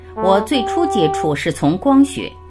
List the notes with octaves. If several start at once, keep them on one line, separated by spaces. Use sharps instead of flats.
A3
G4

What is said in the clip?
我最初接触是从光学，